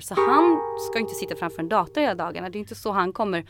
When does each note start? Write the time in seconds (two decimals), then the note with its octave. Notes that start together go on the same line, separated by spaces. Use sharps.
0.17 G4 G#4 A#4 B5 C#6 D#6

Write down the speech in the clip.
Så han ska inte sitta framför en dator hela dagarna. Det är inte så han kommer.